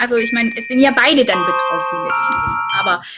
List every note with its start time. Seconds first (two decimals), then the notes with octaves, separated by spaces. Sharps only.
0.17 A#6 D7 D#7
1.33 C5 A5 C#6 D#6
2.10 A#5 E6 F6 D7
2.70 D7 G7